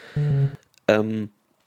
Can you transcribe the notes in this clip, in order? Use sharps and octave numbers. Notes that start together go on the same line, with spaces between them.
D3
C#3